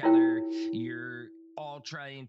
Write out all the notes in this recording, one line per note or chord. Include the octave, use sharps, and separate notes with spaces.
E4 F4 G4 A#4 C#5 G5